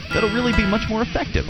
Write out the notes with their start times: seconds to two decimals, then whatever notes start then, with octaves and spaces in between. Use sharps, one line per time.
0.11 E3 F6 B6
0.53 E4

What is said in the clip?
that'll really be much more effective.